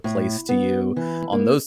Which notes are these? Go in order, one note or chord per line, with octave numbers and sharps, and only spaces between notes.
A2
B3
E3
A#3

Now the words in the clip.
place to you on those